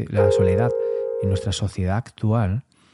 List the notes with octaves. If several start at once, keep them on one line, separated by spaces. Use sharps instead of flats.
G#4 A#4 C5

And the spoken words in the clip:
soledad en nuestra sociedad actual